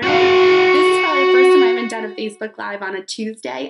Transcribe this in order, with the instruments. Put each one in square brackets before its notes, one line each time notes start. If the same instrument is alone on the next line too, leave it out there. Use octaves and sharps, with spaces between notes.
[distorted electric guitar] F#4 F5